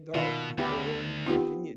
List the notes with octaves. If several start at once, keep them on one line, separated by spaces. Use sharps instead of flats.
B2 D#3 E4 F4 D5
D2 B3 E4 G4
B3 C4 D#4 F4 G4